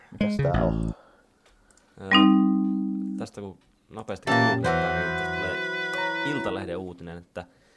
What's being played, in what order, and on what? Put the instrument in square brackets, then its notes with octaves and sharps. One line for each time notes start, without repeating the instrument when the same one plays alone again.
[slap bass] G#3
C#3
A1
[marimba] G3 C4 D#4
[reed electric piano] A#2 C#4 G4 [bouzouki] E3 A#3 [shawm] A5
[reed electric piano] E2 [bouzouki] E3 F#3 C5 [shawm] B4
[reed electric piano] C#5 A#5